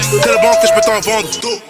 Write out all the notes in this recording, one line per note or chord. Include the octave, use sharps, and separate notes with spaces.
G#4
D5
C#5
E5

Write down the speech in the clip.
tellement que je peux t'en vendre.